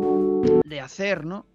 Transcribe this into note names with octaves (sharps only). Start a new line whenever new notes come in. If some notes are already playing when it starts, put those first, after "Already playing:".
Already playing: G3 D4 F#4 A4
E3 B3 F#4 A4